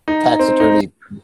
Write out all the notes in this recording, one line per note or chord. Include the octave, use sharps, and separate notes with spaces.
D#4
C4
D#4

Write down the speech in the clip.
tax attorney